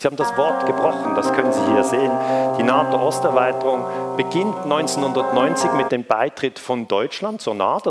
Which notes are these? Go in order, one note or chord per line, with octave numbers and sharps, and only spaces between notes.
F#3 A#3
F#3
C4
C3
C#4
F#3
D#3 D#4
C3 C4
C3 C#4
A#3
C3 C4
C3
C3
C3
C3
C#4
C3 C4
C3
F#3
C3
C3
F#3
C3
F#3
F#3
F#3
C3
F#3
G#3 C4
C#4
G#3 C4
C3 A#3